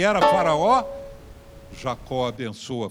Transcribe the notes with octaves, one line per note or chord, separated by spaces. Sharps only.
C#4 A4 C#5 D5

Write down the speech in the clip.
era Faraó, Jacó abençoa